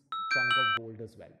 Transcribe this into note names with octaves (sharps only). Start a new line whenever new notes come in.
E6
G6 D7
E6 F#7